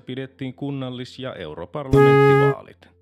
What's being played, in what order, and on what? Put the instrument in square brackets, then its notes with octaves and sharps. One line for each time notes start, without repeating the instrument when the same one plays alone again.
[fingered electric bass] C#3 [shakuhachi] G#4